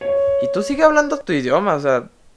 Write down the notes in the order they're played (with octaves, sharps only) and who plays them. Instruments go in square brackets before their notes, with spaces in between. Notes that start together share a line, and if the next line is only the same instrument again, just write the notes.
[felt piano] C#5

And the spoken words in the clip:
Y tú sigue hablando tu idioma, o sea,